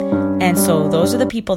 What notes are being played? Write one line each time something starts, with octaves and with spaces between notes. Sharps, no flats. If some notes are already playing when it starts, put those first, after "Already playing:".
Already playing: G3 C#4
G2
G3
G2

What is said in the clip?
And so those are the people